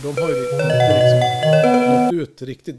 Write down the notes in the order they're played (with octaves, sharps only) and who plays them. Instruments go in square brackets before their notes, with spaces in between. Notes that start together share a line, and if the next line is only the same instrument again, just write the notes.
[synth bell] B4
[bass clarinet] C#3
[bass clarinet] D#3 [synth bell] C#5
[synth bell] D#5
[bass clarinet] B2
[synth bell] F#5
[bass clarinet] G#2 [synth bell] D#5
[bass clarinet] B2 [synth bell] D#5
[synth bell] F#5
[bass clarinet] D#3 [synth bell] D#5
[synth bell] C#5
[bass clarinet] B3 [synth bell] B4
[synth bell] B4
[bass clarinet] B3